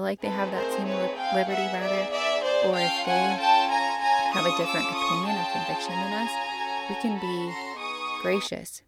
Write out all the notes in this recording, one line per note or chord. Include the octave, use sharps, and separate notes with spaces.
A3 C4 D#4 G#4 A4 B4
A#4 C5
B4 C#5
F5 G5
B3 D#4 G#4 E5 F#5
D5 E5
D5 E5
C5 D5
C#4 F4 A4 F5 G5
F#5 G#5
G5 A5
G#5 A#5
C#4 F4 A4 G#5 A#5
C#6 D#6
D6 E6
C#6 D#6
C#4 F4 G#4 G5 A5
G#5 A#5
C#4 F#4 A4
A5 B5
A#5 C6
B3 D#4 G#4 C#6 D#6